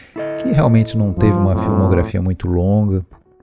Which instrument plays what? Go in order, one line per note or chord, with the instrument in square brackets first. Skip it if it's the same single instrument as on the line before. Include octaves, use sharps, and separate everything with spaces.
[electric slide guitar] E4 A4 D#5
[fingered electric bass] F#2 [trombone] F3 [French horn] F4
[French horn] F2 [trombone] A2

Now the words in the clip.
que realmente não teve uma filmografia muito longa,